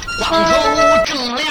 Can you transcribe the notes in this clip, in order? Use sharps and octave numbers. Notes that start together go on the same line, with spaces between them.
F6
E4
E5
A4
E5